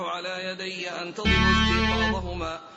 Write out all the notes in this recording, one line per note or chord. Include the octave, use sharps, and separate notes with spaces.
D1 A3